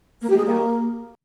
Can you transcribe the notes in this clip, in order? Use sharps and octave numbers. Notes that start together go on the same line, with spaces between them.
A#3
G4
G#4
A#3